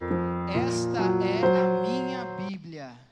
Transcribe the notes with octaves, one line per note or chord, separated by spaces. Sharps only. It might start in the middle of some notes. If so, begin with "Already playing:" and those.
Already playing: F2 F3 A#4
F3
A#2
F#3
F#3 C5